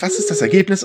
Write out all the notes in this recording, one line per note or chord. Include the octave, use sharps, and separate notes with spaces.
F#4
A#4
G#4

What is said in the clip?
Was ist das Ergebnis?